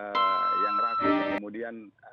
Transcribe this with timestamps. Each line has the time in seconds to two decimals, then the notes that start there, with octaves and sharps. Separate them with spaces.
0.15 C6 E6
1.00 D4 D#4 G4